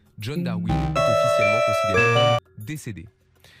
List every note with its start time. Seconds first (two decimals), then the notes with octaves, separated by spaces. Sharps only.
0.36 F3
0.69 C2 D#3 G5
0.96 C#5 D5 E5 E6
1.41 D7
1.94 A#2 A#4 D6 G#6 E7
2.15 D5 F#5 F#7